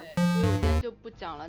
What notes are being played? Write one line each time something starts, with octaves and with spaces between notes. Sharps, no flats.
F3
G2
D#2